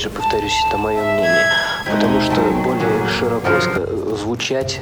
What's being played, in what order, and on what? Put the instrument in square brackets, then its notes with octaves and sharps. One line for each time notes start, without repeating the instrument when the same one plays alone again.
[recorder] A5
E5
[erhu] G#6
[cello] G#3 [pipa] A3 G4 [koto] C4 F#4 [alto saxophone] D#4
[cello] F#3 [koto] G#3 [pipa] A4 G5 A5
[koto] A2 F#4 G#4 [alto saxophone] A#3
[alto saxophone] F3 [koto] F#3 F4 A#4 [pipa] D4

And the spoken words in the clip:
же, повторюсь, это мое мнение. Потому что более широко звучать,